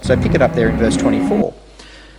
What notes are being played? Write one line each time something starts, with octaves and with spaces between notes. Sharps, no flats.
C2 F#2 B3
G#1 F#2 A#2 E3
E3
C#2 A3 C4
F3 C#4
G#3 C#4